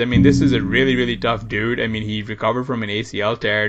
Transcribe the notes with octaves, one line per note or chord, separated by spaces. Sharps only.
E1 B2 F#3 C#4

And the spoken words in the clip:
I mean, this is a really, really tough dude. I mean, he recovered from an ACL tear.